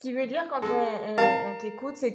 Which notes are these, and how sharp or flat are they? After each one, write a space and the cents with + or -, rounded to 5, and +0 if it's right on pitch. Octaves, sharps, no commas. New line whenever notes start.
G#3 +0 A4 -30
A#4 +0 F5 +0 A5 +30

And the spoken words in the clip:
qui veut dire, quand on, t'écoute, c'est